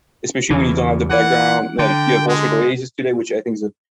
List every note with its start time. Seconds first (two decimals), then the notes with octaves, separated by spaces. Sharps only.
0.50 E2 C#3 E3
1.10 E3 F#5
1.79 D3 G5
2.28 G#3